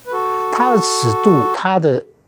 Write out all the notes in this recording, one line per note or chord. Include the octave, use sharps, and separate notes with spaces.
B4
F#4 A4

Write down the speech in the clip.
它的尺度、它的